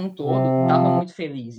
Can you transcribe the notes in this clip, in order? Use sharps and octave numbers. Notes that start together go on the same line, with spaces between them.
C3
F3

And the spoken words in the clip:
um todo estava muito feliz.